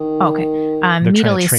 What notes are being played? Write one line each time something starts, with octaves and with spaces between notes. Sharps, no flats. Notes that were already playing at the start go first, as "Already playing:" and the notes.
Already playing: D#3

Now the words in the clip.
Oh, okay. Um, They're trying to Meadily trick you.